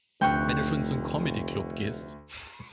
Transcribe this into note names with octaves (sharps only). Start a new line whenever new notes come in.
F1 D2 G5 C#6 F#6